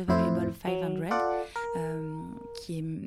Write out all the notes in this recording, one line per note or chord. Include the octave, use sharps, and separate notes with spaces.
F2 A2 E4 C5
F#3
F4 A4 D5 F#5
A#4